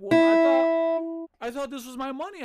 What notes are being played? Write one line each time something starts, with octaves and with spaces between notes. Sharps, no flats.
E4